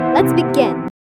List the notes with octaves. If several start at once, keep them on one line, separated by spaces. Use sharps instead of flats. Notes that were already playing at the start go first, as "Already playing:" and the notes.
Already playing: E3 B3 C5 E5
C3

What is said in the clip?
Let's begin.